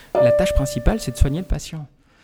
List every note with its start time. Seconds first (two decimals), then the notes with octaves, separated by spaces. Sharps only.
0.15 D5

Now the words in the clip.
La tâche principale, c'est de soigner le patient.